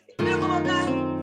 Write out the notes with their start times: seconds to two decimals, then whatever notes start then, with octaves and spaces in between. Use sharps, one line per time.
0.19 F#2 D#3 A3 F4
0.42 D#4
0.65 C#4
0.87 C4